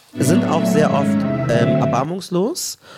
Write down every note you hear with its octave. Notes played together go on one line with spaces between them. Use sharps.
A2 F#3 B3 D4 E5
A#2 F#3 A3 E5
G#2 D#3 G#3 C#4
E2 C3 D#3 E5
D3 F#3 A3 C4